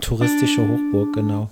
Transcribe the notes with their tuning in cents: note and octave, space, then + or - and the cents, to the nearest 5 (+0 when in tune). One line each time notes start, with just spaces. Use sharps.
D4 -5